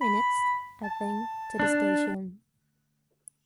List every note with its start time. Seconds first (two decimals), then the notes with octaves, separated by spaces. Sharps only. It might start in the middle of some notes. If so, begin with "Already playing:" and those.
0.01 B5
0.84 A5
1.60 D4